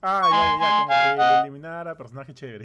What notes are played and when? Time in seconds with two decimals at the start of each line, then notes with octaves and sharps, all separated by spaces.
0.23 C#6
0.32 G#5 C6
0.60 G#5 C6
0.90 F5 G#5
1.19 D#5 F#5